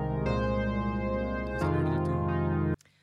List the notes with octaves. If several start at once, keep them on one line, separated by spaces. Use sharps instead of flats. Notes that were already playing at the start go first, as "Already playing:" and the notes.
Already playing: C2 C3 D#3 G#3 A#4
C2 A#2 G#3 C5
F2 C3 D#3 G#3 F4
D#4